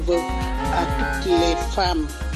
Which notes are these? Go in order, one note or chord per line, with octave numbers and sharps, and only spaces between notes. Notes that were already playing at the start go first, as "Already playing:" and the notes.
C4 F#4 A#5
C#3 A4
G#5 F#6 G6
F4 G#4 A#4 F5